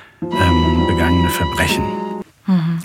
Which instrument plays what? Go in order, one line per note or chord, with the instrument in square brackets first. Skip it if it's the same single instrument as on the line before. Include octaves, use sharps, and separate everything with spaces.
[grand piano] F3
[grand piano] E3 F#3 [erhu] B5
[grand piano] D#3 F3
E3 F#3
[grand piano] F3 G3 [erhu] B5
[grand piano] F#3 G#3 [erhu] A#5